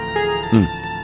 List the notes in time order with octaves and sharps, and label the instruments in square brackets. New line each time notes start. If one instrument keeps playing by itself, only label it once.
[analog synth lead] G#4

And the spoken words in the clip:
嗯，